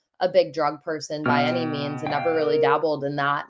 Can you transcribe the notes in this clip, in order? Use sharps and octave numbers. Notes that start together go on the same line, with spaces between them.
B2 G5 F6
F5 G5
A#4